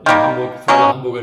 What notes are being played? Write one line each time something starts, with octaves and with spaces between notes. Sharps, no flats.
D#3 G3 A#3
B2 F#3 A#3 C#4